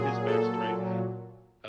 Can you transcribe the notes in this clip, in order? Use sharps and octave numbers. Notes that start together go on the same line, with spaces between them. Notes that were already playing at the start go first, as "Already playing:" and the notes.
Already playing: A#2 F#3 G#4
A4